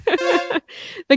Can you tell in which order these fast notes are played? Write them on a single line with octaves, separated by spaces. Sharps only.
C5 F4 C#5 F5